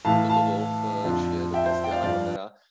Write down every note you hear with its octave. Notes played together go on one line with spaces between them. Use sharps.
A2 E3 F5 A5
F5 A5
F2 D3 F3
E5 G5
C5 E5
G5
D5 F5
G2 F3 D5 F5